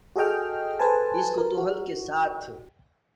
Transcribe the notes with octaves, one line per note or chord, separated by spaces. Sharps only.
F#4 G#4 A4 D#5 G5 F6
A4 B4 C5 G#5 A5
A#4
F#4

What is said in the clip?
इस कुतूहल के साथ